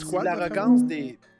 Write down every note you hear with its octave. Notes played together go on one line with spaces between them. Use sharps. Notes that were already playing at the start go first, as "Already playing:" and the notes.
Already playing: D#3
D#3 B3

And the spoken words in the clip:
l'arrogance des.